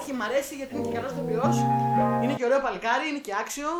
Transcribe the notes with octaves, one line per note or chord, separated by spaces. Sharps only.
G#1 G2 A#3
E3 B3 A#4
C3 A#3 G#5
A#3 C5 D#5